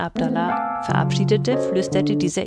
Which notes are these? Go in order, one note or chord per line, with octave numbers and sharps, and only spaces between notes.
A3 B3 C4
F5 F#5 G#5 A5 D6 E6
C#3 F#3 F4
C#4 F#4 A4 C5 C#5 D#5
D3 D4